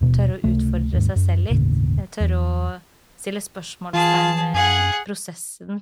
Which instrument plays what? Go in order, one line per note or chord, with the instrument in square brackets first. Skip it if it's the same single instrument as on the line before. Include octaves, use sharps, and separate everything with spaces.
[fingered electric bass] D#2 B2
C#2 C3 A3
D#2 G#2
F#2
G1 D#2 A2 C#3
E2
[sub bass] E3 [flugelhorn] F4 [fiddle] G#4 A5
[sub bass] F#2 [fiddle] G#4 F#5 [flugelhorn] G#5